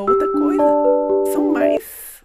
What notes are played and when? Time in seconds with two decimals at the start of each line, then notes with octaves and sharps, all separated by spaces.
0.07 G4 E6
0.34 D4
0.59 D5 A5
0.84 B4
1.09 G4
1.35 D4
1.61 D5 E5